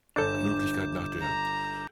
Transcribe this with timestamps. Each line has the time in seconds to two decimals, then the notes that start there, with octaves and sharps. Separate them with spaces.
0.16 G1 D4 A4 D6 G6 E7
1.21 A#5